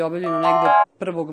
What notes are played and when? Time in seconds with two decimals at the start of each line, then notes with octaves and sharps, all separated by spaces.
0.24 E5 D6
0.43 E5 F#5 A5 C6
0.65 D5 G#5 F6 G#6